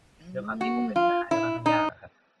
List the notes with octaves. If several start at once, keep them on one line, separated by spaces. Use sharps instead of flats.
F#4
F4
E4
D#4